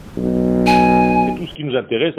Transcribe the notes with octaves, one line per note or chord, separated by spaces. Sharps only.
B1
G#5